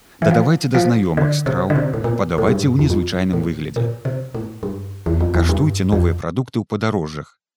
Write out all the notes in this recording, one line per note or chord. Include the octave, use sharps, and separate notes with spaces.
E3
F3
F3
D3
C3
D3
C3
A2
A#2
A2
G2
E2
F2
A2
A#2
C3
A2
G2
E2
F2
E2
G2
F2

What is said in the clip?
Дадавайце да знаёмых страў, падавайце ў незвычайным выглядзе. Каштуйце новыя прадукты ў падарожжах.